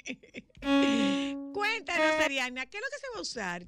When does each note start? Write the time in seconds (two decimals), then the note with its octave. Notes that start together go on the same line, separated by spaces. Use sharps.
0.64 C#4
1.96 D#4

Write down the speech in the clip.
Cuéntanos, Ariana, ¿qué es lo que se va a usar?